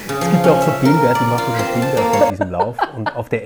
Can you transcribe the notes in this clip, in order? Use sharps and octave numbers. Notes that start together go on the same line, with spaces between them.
C#3
F3
C#4
E5
A#4
D5
F4
C4
A5
A#3
C#5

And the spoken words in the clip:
Es gibt auch so Bilder, die machen so Bilder von diesem Lauf und auf der